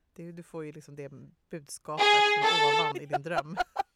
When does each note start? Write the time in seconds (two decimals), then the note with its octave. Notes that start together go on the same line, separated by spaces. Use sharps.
1.98 G#4
2.44 A4